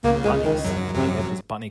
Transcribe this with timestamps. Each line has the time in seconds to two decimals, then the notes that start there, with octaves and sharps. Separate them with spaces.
0.04 C#2 C#3 A#3
0.24 G#3
0.45 D#3
0.65 F#2 F#3
0.95 F#2 C3 F#3